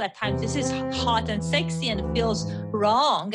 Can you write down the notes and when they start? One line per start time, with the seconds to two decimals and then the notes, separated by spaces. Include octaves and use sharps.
0.23 E2 C3
0.61 C4
0.94 E2
1.34 E3
1.90 D2 E3
2.39 G#2